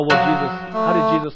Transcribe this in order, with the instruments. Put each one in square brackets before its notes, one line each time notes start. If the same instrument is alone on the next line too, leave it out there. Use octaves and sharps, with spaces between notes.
[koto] F3 F#3 F#4
[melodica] A3